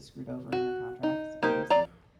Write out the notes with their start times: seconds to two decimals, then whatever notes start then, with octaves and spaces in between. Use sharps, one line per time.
0.52 F#4
1.03 D#4
1.43 A#3 D#4 G4 C5
1.70 D5 A#5